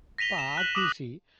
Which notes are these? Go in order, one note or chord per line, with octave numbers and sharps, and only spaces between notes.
A#6 B6 D#7 F7 G7
E7
F#6 F#7
D6 D#6 D#7 E7 F#7